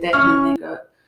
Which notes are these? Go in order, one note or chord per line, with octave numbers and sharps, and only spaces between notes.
C#4 C#6 F6